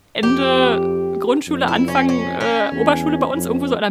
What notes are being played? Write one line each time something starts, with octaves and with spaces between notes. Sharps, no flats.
F2 G4
F2
E4
C#4
C#4
C#4
E2
F2